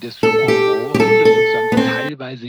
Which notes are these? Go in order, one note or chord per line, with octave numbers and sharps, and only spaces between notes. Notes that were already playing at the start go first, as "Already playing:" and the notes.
A4
G4
G4
A4
A4
B3
C4